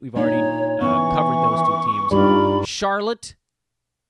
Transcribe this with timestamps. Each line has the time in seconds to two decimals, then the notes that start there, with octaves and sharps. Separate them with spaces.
0.16 A#2 A#3 D4 D#4 C#5
0.81 E3 B3 C#4 C#6
2.11 G2 D#4 F4 G4 D5 B5